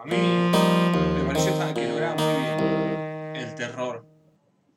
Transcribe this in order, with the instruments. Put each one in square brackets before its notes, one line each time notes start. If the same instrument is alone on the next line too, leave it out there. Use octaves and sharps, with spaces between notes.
[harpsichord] A#2 [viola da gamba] F3
[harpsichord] G3 A#3 D#4
D#2
D#3 C4
[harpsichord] A#2 [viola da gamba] D#3
[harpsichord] A#3 D#4
C2